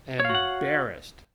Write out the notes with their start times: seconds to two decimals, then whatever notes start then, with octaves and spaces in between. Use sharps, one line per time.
0.20 C#5
0.25 F5
0.30 F#4
0.35 F#5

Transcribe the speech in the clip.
embarrassed